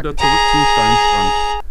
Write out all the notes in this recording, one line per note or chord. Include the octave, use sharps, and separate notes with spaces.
G#4 A#5